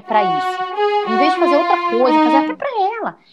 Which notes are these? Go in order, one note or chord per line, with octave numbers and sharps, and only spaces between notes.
F#4
G#4
F#4
F4
D#4